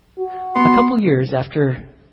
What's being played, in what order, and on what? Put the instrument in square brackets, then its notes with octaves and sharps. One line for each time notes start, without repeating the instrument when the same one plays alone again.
[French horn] F#4
[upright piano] B3 [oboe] C6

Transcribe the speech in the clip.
A couple years after